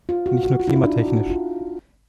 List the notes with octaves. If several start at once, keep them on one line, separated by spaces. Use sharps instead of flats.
F4
F#4
F#4
F4
E4
D#4
D4
F#4
F4